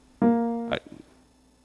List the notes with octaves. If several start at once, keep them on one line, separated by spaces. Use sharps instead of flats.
A#3